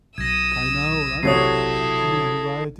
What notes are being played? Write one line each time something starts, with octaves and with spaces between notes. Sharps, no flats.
B1 D#6 E6 G#6 A#6
C3 F#3 E4 A4 C#5 D#6 G#6 C7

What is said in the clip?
kaynağı olan kimin rivayet